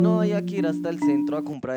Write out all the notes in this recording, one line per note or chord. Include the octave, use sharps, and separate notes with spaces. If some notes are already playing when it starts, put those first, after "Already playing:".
Already playing: F3 A#3 F4
F#3
D4
D4